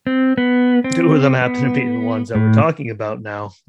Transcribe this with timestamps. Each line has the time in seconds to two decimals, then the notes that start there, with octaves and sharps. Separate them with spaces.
0.07 C4
0.38 B3
0.84 C4
1.42 B3
2.35 A2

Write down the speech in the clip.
two of them happen to be the ones that we're talking about now.